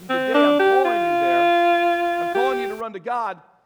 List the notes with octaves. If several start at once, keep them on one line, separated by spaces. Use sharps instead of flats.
C4
D4
G4
F4
G4